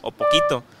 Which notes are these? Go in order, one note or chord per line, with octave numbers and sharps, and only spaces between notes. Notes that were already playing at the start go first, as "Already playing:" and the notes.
D5